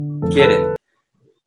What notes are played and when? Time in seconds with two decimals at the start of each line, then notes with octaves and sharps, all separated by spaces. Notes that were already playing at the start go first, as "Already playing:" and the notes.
Already playing: D3
0.22 F1 A4
0.39 A4
0.44 B4